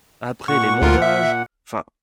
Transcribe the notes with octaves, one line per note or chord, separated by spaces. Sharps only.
A#2 F#5 C#6
D2 F4 A#4
E5